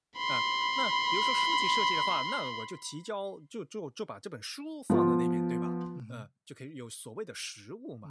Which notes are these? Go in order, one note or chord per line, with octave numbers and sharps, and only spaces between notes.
B5 C6
F3 B3 F4